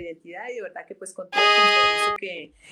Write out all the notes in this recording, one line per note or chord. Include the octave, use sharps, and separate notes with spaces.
G#4 D#5